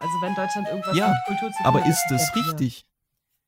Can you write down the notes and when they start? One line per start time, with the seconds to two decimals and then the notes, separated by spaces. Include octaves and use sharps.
0.01 B5
0.26 G#5
0.65 D#5
0.82 E6
1.01 F#5
1.25 G5
1.56 A5
1.80 F#5
1.96 F5
2.13 F5
2.33 E6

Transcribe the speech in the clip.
Also wenn Deutschland irgendwas Ja, mit Kultur zu tun aber hat, ist ist das richtig?